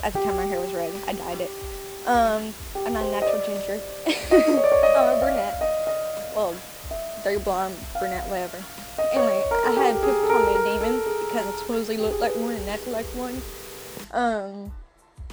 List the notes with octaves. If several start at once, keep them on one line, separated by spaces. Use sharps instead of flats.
G4
G4
C5
D#5
D5
D#5
C#5
D5
C#5
D#5
E5
F5
F5
D#5
D#5
E5
F5
D#5
C#5
A#4
A4
G4
G4
G#4
A4
A#4
A#4
A4
G#4
G4
G#4
B4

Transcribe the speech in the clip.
At the time, my hair was red. I dyed it. Um, I'm not a natural ginger. I'm a brunette. Well, dirty blonde, brunette, whatever. Anyway, I had people call me a demon because I supposedly look like one and act like one. Um,